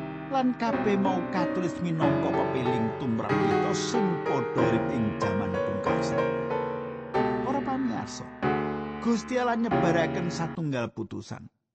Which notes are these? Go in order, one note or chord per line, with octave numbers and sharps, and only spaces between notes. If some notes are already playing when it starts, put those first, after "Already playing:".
Already playing: C2 C3 D#3
C#4
C2 B2 C4
C4 D4
C#4 D#4
F#2 C#3 E3 D4 E4
G4 A4
G4 A4
G2 D#3 G#4
G4
F#4 G#4
G4 A4
G#4 A#4
D#2 C#3 E3 A#4 C5
A#4 C5
B4 C#5
D#2 C#3 E3 A#4 C5
C#5
A#4 C5
A4 B4
C#2 B2 G4 A4
D2 D3 F#4 G#4
D#2 C#3 E3 F4 G4